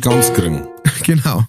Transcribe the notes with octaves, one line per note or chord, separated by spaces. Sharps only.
F4 F#4 A#4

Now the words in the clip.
ganz kriegen. genau.